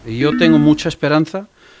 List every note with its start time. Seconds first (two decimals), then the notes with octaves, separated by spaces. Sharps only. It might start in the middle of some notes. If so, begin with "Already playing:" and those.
0.21 D#4
0.32 B3
0.43 A#3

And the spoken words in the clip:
Yo tengo mucha esperanza